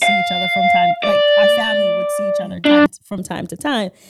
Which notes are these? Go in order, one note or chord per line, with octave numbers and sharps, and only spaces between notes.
F5
D5
D4